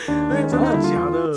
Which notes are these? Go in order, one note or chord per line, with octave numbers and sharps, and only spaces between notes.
D#2 D4
D#3 G#3
C#4
D#2 D4
D#4
D3 G3 A#3 E4
F4
E2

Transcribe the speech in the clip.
哎，真的假的？